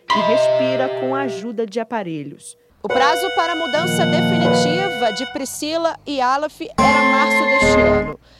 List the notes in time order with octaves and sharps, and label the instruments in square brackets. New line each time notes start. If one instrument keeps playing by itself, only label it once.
[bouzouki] D#4 F4 D#5 [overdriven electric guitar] G4 E5 [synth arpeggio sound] B5 C6
[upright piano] B4 F5 [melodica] F#5
[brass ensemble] A#2 D#3 F3
[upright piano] B4 F5
[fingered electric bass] A3 [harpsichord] C4 [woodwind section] C#5 A5 C6
[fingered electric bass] D1 B3 [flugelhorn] G#3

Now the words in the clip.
e respira com a ajuda de aparelhos. O O prazo para a mudança definitiva de Priscila e Aleph era março deste ano.